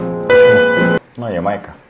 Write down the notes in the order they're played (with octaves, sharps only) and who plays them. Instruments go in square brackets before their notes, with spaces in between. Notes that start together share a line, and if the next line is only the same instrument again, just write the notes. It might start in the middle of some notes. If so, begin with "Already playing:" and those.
Already playing: [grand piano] A#2 F3 G#3 C4
[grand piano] A#2 [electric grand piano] B4
[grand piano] F3 G#3 C4